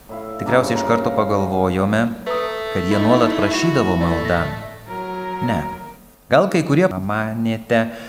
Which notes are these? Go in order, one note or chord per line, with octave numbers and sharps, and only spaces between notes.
A2 E4 F5
G2 C#3 A#4
A#4 F5
A3 B4 A#5 D#6
D#4 E4
F#4
A3 D5
A2 A#6
F#3 A#4